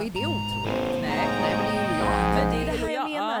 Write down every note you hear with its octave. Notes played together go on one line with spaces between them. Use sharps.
G#2 B2 A#5
A1 A2 B3 C5
G#2 C#5 D#5 G5 A#5
B1 F2 G#2 F3